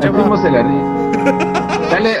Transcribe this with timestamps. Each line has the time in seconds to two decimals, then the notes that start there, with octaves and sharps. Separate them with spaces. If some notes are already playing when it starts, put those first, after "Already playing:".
Already playing: E2 C#3 F#3
0.13 A#3 G#4
0.34 F#3
0.53 C#3
0.74 E2
0.95 A#3
1.15 F#3
1.36 C#3
1.56 E2
1.77 A#3